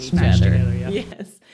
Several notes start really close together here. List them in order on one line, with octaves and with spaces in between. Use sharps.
F3 E2 A2